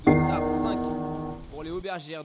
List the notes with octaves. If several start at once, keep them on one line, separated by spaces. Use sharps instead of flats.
E2 D#3 C7